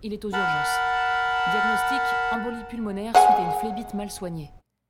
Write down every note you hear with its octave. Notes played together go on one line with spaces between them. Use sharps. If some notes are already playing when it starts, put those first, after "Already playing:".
A#4 F#5 A5 B5
G#3 F#5 G#5